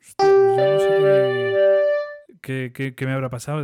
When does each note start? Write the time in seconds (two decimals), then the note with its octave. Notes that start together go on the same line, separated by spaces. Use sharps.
0.19 G4
0.58 D5